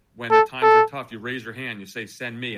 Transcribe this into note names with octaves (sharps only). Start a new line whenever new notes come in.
A4
A4